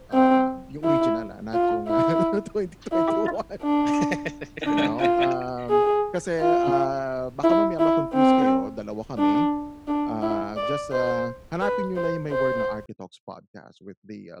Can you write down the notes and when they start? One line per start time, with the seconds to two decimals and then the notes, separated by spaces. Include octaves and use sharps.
0.14 C4
0.84 E4
1.54 F4
1.88 E4
2.92 E4
3.62 D4
4.66 D4
5.01 F4
5.70 G#4
6.39 F4
7.44 E4
7.79 E4
8.14 C4
9.18 D4
9.88 D4
10.22 E4
10.57 D5
10.92 C5
11.61 B4
11.96 C5
12.31 C5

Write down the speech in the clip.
Uh, yung original, ah, not yung ah, 2021. you know? Um, kasi uh, baka mamaya ma-confuse kayo, dalawa kami. Uh, just uh, hanapin nyo lang yung may word na Architects Podcast with the uh,